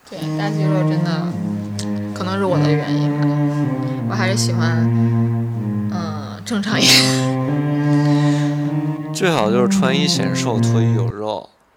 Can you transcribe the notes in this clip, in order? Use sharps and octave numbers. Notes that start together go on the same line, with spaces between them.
D#3
D#3
F3
G#2
G#2
D3
D3
C3
A#2
G#2
C3
D3
D#3
G3
F3
C3
A#2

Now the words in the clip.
对，大肌肉真的可能是我的原因吧，我还是喜欢嗯正常一点。最好就是穿衣显瘦，脱衣有肉，